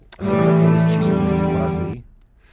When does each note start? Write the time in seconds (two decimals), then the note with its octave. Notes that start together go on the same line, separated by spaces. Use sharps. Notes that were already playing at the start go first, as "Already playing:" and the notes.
0.23 A2 E3 G3
0.61 A3
1.00 E2 D3 G3